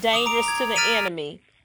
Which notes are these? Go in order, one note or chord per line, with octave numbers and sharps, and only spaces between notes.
D6 D#6 F7
A#5 D7
G#6
F6 A6 B6 D7 D#7 F7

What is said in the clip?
dangerous to the enemy.